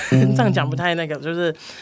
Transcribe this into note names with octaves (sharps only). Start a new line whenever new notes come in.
C3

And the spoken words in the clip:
这样讲不太那个，就是